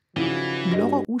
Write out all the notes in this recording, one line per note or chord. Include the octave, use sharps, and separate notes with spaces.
C#3 E3 F3 D#4 E4 F#4
G2 F#4 D#5 A#6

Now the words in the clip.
לא ראו